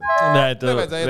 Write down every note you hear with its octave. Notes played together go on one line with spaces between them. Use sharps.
D5 E5 G#5 C6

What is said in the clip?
Nē, tu,